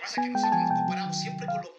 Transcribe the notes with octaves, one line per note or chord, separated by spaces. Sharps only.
B3 G#5
G#3 G5
A5
F3 G#5
C3 G5
F#3
D#3
C3
C#2
F5